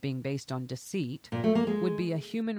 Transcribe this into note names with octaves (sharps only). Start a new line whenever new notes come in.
A#2
A3
A#3
G#3